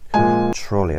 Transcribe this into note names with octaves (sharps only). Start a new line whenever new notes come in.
A#2 F3 G#3 G#5